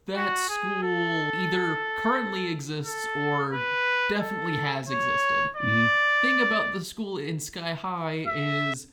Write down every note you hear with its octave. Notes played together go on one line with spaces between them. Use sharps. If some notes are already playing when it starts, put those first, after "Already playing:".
F#4
G#4
A4
A4
B4
A4
C#5
D5
E5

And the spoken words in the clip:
that school either currently exists or definitely has existed. Mm-hmm. Thing about the school in Sky High is